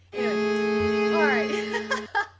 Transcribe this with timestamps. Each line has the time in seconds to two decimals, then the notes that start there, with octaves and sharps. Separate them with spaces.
0.15 A3 G#4